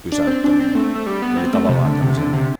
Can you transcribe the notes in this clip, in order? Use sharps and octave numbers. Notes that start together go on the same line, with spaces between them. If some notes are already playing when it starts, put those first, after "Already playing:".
D4
C4
D4
C4
A3
A3
G3
B3
C4
A3
C3
D3
C3
D3
C3